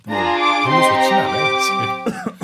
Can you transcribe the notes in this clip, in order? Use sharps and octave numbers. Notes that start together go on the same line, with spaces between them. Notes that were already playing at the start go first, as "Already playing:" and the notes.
D4 F4 G#4 A#5
D6
C4 D#4 G4 C6
A#5
C4 G4 D6